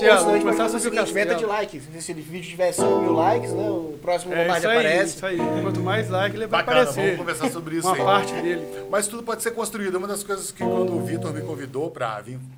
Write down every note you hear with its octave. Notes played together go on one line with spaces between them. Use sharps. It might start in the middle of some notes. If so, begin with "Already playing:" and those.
B3 E4 G#4 B4
A#2 G3 B3 E4 A4
A#2 F3 A#3 D#4
B3 D4 G4
A#2 F#3 A#3